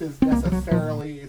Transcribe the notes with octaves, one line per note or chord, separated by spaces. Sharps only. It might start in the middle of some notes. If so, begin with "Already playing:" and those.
C4
C2 A#3
F3
F#3
A#2 F3